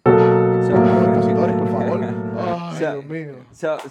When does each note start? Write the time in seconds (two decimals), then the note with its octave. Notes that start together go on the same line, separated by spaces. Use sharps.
0.06 B2 F#3 A#3 A4
0.72 A2 F#3 A#3